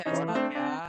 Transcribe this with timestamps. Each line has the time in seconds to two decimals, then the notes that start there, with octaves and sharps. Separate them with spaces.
0.05 E3 C#4 D#4
0.29 A3
0.35 C4 D4
0.50 C4 D4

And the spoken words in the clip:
Sehat selalu ya.